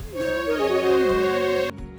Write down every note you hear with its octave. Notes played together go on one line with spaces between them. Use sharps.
C5 C#5
A#4 D#5
G#4
F#4
F#4 C5
C#5